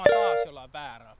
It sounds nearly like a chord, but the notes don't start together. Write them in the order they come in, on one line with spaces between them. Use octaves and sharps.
D5 A#4 F5